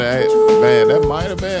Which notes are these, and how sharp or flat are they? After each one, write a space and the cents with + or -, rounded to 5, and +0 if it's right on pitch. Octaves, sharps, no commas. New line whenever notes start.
A4 -20